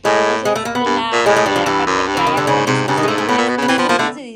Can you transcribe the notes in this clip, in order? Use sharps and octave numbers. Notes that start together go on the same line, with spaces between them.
A2 G#3
G#3
A3
A#3
B3
G2
A#2
A2 G#3
G#3
G2 G3
F3
G2 E3
F#2
G2
E3
F#2
D#3
G2 D3
G#2 C#3
G#2 C3
G2 C#3
D#3
G#3
G#2 A3
A3
A2 B3
A#2
B2
C#3
B3
E3 C4
F3 B3
F3 A#3
D3 A3